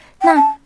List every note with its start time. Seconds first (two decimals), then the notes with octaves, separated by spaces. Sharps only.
0.21 G5
0.36 A5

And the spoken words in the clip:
那